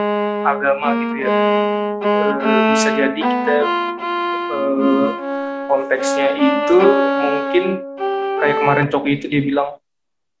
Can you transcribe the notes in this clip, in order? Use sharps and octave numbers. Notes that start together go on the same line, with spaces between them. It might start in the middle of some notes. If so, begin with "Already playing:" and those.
Already playing: G#3
A#3
G#3
G#3
A3
B3
F4
F4
F4
C#4
C#4
D4
C#4
G4
A4